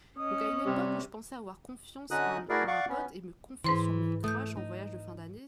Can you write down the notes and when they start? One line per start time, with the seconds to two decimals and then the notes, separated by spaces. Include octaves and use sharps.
0.18 C#4 D#5 D#6
0.66 C3 G3
2.11 D3 C#4 D#4 F#4 D#6 F#6
2.49 A3 E4 F#4 G#4 A#4 D5
2.68 D5 F5 F#5 C#6 D6
2.89 B3 C#4
3.64 G#2 E3 C5 C6
4.24 A3 D#6 G6
4.57 D#4